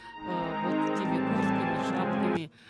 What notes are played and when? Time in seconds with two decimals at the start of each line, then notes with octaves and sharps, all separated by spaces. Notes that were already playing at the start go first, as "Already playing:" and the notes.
Already playing: A#5
0.12 D#3 G#3 C4 D#4
0.84 A2 E3 G3 C4 A5
1.21 G#5
1.57 F#2 C#3 F3 G#3 C4
1.93 G#5